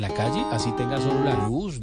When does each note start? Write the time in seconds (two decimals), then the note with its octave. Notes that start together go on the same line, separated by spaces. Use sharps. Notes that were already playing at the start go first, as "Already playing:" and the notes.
0.09 G#3
0.26 D#4
0.38 A#5
0.60 G3
0.77 D#4
0.97 C3
1.10 G#4
1.31 F#3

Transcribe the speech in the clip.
la calle, así tenga solo la luz,